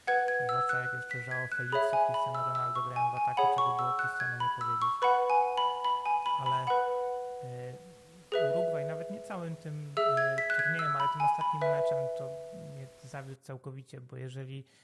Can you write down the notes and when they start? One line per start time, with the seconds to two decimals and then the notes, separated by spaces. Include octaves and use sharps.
0.07 B4 F#5 G#6
0.28 G#6
0.49 E6
0.69 F#6
1.11 B6
1.31 G#6
1.52 F#6
1.72 G#4 C#5 E5 B5
1.93 G#5
2.14 B5
2.35 E6
2.55 E6
2.75 C#6
2.96 G#5
3.17 G#5
3.37 G#4 C#5 F#5 B5
3.58 C#6
3.79 E6
3.99 F#6
4.20 G#6
4.40 B5
4.61 E6
4.82 C#6
5.02 B4 F#5 B5
5.30 G#5
5.57 B5
5.85 B5
6.06 G#5
6.26 B5
6.46 B5
6.67 B4 F#5 B5
8.32 G#4 B4 E5
9.97 G#4 E5 E6
10.17 G#6
10.38 B6
10.50 F#6
10.59 G#6
10.79 E6
11.00 B5
11.20 G#5
11.41 B5
11.61 B4 E5